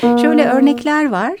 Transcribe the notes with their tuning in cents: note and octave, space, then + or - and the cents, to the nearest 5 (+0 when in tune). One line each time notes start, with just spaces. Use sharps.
A#3 +45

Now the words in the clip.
Şöyle örnekler var.